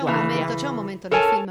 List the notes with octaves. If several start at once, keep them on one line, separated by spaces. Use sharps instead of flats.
C#3 E3
A4 A#4 C#5 G#5 A5